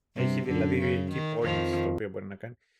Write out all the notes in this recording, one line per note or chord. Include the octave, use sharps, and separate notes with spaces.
G2 C3
F#2 D3
C#3
D#3
F2 D#3 F3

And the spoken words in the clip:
Έχει δηλαδή key points το οποίο μπορεί να κάνει.